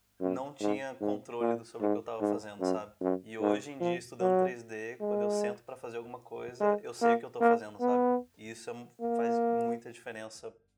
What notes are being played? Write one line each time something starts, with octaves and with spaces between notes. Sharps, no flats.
F#2
G#2
G#2
A#2
G#2
G#2
F#2
F#2
G#2
F3
F#3
G#3
G#3
A#3
A#3
B3
A#3